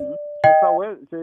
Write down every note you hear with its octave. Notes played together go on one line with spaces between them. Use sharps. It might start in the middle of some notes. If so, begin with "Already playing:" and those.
Already playing: D5
D#5 G5